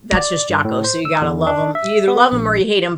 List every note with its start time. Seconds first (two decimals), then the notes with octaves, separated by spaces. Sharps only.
0.15 D5
0.49 G2
0.65 A2
0.84 C5
1.05 E6
1.22 E2
1.47 D4
1.75 E5
2.08 B3
2.32 A#1